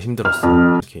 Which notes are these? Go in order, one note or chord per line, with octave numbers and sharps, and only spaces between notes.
F6
F2